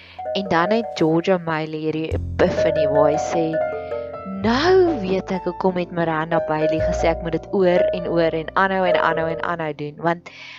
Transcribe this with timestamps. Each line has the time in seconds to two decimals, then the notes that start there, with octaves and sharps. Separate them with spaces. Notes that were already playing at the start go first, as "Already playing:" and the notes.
0.19 F#5
0.25 C5 D#5
0.45 A#4 D5
0.59 F#5
0.64 C5 D#5
0.83 D5 F#5
2.48 D5
2.57 C5 D#5
2.68 D5
2.76 C5 D#5
2.95 C5 D#5
3.14 D5 F#5
3.34 D5 F#5
3.53 C5 D#5
3.73 A4
3.91 A#4 D5
4.87 D5 F#5
6.32 C5 D#5
6.61 C5 D#5
6.80 C5 D#5
6.99 D5 F#5
7.72 D5
7.76 C5 D#5
8.87 D#5
8.91 A#4 D5
9.11 A#4 D5
9.30 A#4 D5